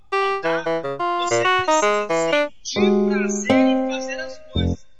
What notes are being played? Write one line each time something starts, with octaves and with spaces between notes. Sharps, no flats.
G4
E3
E3
C#3
F4
A#2
F#4
D#4
G#3
E3
D4
G#3 F#4 G4
C4 D#5
F1